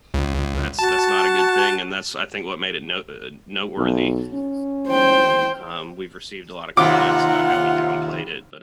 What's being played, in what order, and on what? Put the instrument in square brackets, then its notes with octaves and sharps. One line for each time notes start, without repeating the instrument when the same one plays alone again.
[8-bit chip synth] C#2
[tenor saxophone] F#4 [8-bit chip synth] A5
[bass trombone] B1
C#4
[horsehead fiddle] C5 G5
[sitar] D#2 C3 [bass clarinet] F4 [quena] F#5 [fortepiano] D6